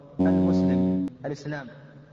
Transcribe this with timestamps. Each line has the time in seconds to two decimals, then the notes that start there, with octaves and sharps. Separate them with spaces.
0.19 F#2